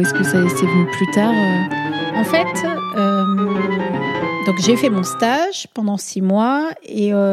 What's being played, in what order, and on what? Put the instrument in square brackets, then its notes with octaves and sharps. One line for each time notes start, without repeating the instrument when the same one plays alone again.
[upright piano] C#3 [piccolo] G6
[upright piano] D3 [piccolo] F#6
[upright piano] C#3 [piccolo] G6
[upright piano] C3 [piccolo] F#6
[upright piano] C3 [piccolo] C6
[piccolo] C#6
[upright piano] C3 [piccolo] C6
[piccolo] B5
[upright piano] D3
E3
[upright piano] D#3 [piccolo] A#5
[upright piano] D3
[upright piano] D3 [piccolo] A5
[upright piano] D#3
[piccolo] G#5
[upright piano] E3
[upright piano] F3 [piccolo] A#5
[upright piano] F#3 [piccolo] D6
[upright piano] F3 [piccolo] C#6
[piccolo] C6
[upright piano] F#3 [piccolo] B5
[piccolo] C#6
D6
D#6
[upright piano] G#3 [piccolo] D#6
[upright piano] G3 [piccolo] C#6
[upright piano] F#3 [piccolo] C6
[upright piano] G3
[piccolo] B5
[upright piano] F3 [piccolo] A#5
[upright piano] C#3 [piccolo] A#5
[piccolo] B5
[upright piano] C#3
F3
[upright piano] E3 [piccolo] C6
[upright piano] C3 [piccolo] C6
[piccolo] C#6
C6
C#6
C#6
D#6